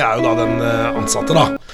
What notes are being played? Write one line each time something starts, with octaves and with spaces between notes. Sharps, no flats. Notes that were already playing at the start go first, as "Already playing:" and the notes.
E4
C#4
C#4
A3
C#4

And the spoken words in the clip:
er jo da den eh, ansatte, da.